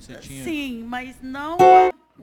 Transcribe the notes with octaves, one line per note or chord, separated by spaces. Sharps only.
F#4 A4 C5 F#5